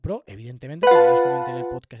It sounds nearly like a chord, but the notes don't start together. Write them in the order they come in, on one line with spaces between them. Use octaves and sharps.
B4 F#5 F4 A5